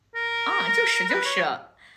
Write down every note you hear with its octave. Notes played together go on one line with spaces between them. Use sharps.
A#4
B4
C#5